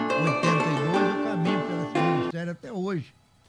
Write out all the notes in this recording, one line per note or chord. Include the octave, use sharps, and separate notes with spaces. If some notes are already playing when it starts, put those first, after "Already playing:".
Already playing: A#2 A3 D4
C5
D5
A#2 A3 D4 C5
A4
A4
A#2 A3 D4 G4
A#2 A3 D4
F2 E3 A3 C4 F4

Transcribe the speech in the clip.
82, eu caminho pelo esse ministério até hoje.